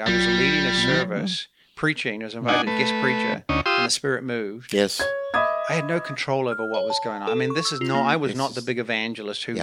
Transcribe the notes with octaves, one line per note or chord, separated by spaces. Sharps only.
A#1 F#3 G3 F4
D4 D#4 F#5 G#5
A3 B4
D2 C#4 D#4
F4 G4 C6 D#6 E6
C#5 G#6
D#5 E5 B5 D6 D#6 G#6
F6
C#5
A5
A4
C#6
E6
F4
A#3